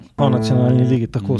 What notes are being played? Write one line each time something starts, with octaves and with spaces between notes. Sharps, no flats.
A2